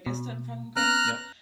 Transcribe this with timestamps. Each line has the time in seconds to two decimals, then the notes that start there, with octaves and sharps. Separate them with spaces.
0.06 B2
0.76 B3 C#4 A#5 F6 F#6